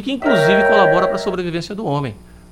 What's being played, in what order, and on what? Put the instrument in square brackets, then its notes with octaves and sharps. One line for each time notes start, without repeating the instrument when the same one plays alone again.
[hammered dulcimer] A#4 E5 [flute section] C#5 D#5 [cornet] G5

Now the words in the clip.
que inclusive colabora para a sobrevivência do homem.